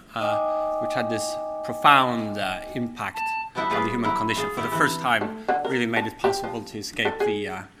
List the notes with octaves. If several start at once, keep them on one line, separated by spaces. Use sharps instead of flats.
D#4 D#5 G5 G#5 D6
A5
F3 G3 B3 E4 E5 F#5
G3 C#4 F4 G#4 B4 D5
F#3 E4 A#4
F4 G#4
E4 F4 G4
C3 E3
A3
D3
A#4
A5
G4
F3
A4
G#4